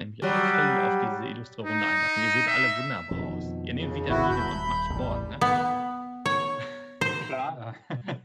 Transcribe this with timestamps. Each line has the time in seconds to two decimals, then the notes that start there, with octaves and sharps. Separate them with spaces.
0.22 F#3 G3
1.64 D#4
2.47 E5
3.11 F2 B2 D#3
3.77 D#2 C#3
4.09 G#1 B2 B3 E4 F#4
4.31 D#1 B5 G6
4.93 A1 E2 G3
5.41 B3
6.26 C#5
7.01 C5